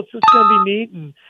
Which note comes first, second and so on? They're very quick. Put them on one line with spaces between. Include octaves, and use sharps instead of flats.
A5 D#6 E6